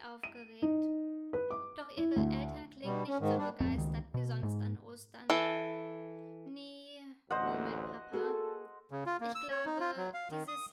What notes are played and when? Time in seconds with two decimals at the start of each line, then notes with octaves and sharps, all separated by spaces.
0.23 D#7
0.62 D#4
1.33 B4
1.50 D6
1.97 E4
2.16 D2
2.85 B2 G3
3.07 C#4
3.20 G#2 D#3
3.38 G3 D4
3.60 D1 F2 C4
3.75 C#2 D#3
4.14 B2
4.43 G#2
5.30 E3 A4
7.30 A1 D2 C5 D#5 F#5
8.13 A#3 F#4 G#4 A4
8.91 C#3
9.06 F4
9.20 A#3
9.35 E6
9.51 C#5
9.65 D#4
9.80 F4
9.97 F#3
10.14 F5
10.31 D#3
10.48 D#6